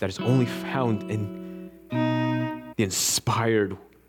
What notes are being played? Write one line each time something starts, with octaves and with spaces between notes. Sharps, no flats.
F#3 E4
B2 D#4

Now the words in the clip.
That is only found in the inspired